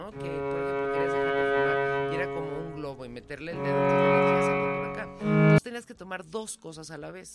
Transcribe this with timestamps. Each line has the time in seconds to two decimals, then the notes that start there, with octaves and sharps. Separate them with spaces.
0.17 C#3
3.55 C#3 F#3
5.23 D#3 G#3